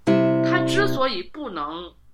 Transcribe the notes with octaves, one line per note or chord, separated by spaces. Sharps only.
C3 G3 E4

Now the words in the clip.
它之所以不能